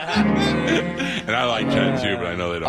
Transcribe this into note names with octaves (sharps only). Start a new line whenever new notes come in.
D#2 C#3 F3 G#3
F3
D#2 C#3 F3